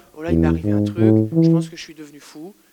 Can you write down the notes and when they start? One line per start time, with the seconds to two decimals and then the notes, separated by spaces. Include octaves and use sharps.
0.29 E2
0.64 G#2
0.98 A2
1.33 E3